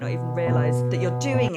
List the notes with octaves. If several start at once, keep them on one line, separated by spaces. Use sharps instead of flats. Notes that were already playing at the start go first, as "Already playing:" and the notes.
Already playing: B2
B2
B2